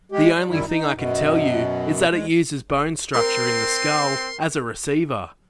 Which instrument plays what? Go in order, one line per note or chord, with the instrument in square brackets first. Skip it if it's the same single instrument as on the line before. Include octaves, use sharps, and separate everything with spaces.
[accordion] G#3 G4
G3
F#2 D#3 G3 E4
D#4
F#2 B2
D2 G#3
[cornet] C4 [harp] A#4 [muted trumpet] C6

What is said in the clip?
The only thing I can tell you is that it uses bone structure in the skull as a receiver.